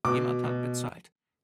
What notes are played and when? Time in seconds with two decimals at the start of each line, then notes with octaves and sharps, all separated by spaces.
0.05 B2 D6
0.44 B2